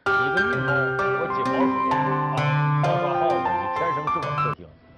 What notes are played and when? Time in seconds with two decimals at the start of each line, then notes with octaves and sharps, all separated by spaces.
0.06 G4 F6
0.37 G6
0.53 C3
0.68 F6
0.99 G3 D6
1.30 C6
1.45 C4
1.60 B5
1.91 D3 A5
2.38 D3
2.83 F3 F5
3.14 G5
3.30 C4
3.45 A5
3.76 A4 C6
4.07 D6
4.23 D3
4.38 E6